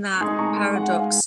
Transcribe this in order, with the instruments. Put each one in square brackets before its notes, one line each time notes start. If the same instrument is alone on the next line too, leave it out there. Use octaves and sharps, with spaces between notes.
[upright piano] C#6
[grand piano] G#3 D#4 G#4 [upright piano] G#5 C6
[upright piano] A#5 C#6
G#5 C6
F#5
F5 G#5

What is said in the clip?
that paradox